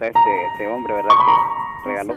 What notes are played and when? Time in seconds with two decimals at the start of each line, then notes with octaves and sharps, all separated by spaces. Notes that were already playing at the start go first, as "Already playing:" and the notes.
0.15 A#5
1.10 C#6
1.20 B5
1.28 A#5